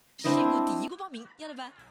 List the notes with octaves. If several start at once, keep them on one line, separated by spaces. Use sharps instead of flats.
C4 D4 E4 D#5